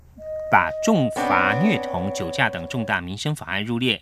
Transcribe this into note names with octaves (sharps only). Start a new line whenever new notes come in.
D#5
B3 C4 D4 C#5